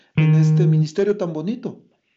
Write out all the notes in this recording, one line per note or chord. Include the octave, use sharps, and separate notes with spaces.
D#3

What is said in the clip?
en este ministerio tan bonito?